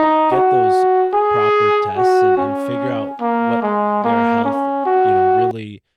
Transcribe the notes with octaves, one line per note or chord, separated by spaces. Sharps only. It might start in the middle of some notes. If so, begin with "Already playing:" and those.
Already playing: D#4
F#4
G#4
F#4
C#4
A#3
G#3
A#3
C#4
F#4